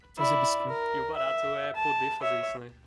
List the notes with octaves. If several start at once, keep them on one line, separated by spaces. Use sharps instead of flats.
E4 D5
A#4
E5
A5
C#5 E5